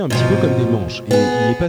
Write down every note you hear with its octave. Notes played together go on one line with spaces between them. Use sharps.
G#2 B2 F3
B3 G#4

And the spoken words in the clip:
un petit peu comme des manches. Et il n'est pas